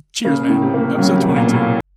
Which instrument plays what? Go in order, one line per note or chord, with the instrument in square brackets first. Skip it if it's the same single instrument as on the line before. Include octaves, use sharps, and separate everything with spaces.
[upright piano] C#3 [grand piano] A#3
[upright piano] C#3
[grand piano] A2
[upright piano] C3
[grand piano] A#3
[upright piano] C3
[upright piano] C#3 [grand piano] F#3
[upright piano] C3
[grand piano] A#3
[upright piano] B2
A#2
[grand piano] A#3
[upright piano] A2